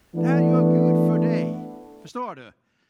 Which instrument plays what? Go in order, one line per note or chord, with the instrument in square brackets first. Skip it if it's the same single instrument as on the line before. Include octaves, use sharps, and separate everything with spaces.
[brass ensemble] E3 A3 B3 D4